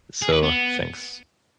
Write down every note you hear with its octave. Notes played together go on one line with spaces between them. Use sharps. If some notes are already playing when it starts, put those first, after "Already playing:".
G#4
B4
B3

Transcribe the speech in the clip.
So thanks.